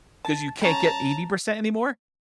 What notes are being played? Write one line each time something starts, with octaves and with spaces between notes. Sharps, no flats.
A5
G3 C#4 A5 A#5